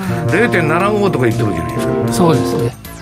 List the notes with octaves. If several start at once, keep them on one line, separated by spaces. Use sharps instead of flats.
A#2
A#2
F4
E4
C3 A#3
A#3
A#2 A#3
A#3
C4
A#4